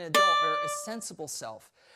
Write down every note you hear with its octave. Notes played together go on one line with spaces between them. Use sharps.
D5